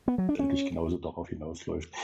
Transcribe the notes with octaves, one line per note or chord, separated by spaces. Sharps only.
B3
F#3
D4
C#4